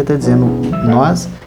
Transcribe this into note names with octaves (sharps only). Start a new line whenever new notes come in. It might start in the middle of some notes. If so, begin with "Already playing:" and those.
F3 B3 D#4 G4 C#5
B3 C#4 D4 E4 G#4
D#3 F3 G3 E5 E6
A4 D#5 F5 F#5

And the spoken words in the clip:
está dizendo, nós